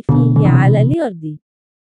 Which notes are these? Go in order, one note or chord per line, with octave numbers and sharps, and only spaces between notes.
B2 D3
D3
C3 E3